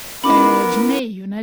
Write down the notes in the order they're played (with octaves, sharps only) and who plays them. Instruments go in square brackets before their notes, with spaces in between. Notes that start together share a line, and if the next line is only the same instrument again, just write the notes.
[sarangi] B3 [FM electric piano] C#4 D#4 E4 [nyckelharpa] A#4 [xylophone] B5 D6